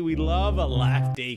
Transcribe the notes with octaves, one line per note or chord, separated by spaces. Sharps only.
C#2
C3